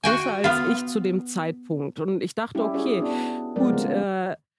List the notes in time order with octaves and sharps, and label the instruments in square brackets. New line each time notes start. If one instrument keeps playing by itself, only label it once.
[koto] F#4 G5 G#5
B3 F4
[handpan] G3 C#4 E4 G4
C#4 F#4 G#4 C#5
B3 D4
F3 G3 G#3 B3 A#4 D5
C#3 A#3